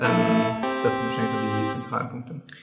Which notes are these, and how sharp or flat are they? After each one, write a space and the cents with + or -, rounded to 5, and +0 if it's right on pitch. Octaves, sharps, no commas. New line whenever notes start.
A3 +40 E4 -10 A4 +0
C4 +5 G4 +0